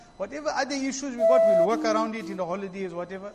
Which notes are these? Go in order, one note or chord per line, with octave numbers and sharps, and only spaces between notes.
E5
D#4
E4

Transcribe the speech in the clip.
Whatever other issues we got, we'll work around it in the holidays, whatever.